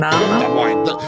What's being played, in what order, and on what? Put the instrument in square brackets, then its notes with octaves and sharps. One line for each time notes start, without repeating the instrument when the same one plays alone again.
[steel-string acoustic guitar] D3 E3 C5